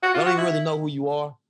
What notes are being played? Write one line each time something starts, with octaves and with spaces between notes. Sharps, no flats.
F#4
F4
F#4
E4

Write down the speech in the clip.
They don't even really know who you are.